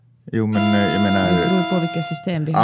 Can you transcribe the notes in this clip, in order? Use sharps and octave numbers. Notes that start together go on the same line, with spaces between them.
E4 F5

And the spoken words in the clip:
Jo, men eh, jag menar... Det beror ju på vilket system vi har.